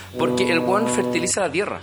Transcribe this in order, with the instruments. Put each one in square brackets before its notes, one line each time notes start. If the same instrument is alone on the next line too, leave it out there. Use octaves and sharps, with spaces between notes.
[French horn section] G2 B2